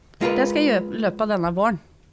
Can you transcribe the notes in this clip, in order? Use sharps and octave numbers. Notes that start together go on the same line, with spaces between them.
G#3 F4 A#4 B4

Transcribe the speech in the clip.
Det skal jeg gjøre i løpet av denne våren.